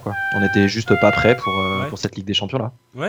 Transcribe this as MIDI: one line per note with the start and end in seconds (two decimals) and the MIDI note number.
0.12 0.66 79
0.89 1.35 77
1.43 1.87 85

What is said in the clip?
Quoi. On était juste pas prêt pour, euh, Ouais. pour cette Ligue des Champions là.